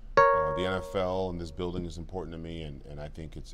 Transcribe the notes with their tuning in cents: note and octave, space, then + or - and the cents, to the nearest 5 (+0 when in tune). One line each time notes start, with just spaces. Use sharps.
A#4 +0 C#5 -5